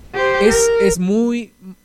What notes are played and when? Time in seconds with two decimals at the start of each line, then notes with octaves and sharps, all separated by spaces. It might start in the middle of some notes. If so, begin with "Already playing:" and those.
0.15 G4 C5
0.48 A#4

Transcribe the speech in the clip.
es, es muy,